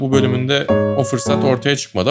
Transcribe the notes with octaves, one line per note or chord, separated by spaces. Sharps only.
G#2 G#3
G#2 G#3 C#5
A2 F#3 A3